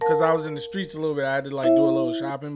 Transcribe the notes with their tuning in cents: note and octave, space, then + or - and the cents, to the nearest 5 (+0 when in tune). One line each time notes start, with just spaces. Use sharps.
A#4 +0 F5 +35 A5 +0
E4 +0 C5 +40 E5 +0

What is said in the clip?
cause I was in the streets a little bit. I had to like do a little shopping,